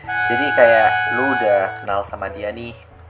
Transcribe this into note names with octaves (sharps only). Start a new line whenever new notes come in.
F#5 G#5